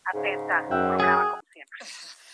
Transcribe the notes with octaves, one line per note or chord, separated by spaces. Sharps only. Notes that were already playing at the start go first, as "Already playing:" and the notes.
G#2 C#3
F#2 E5 F#5 G5
G#4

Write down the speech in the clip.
Atenta a tu programa, como siempre.